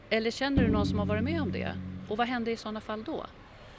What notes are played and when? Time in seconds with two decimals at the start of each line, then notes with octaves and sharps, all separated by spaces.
0.57 F#2 C#3 G3 D4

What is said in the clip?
Eller känner du någon som har varit med om det? Och vad hände i sådana fall då?